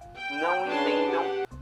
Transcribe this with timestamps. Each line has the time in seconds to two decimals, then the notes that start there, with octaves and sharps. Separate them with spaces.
0.16 G5
0.66 C#4 D4 G#4 B4 A5 C6
1.05 G4 F#5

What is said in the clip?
não entendam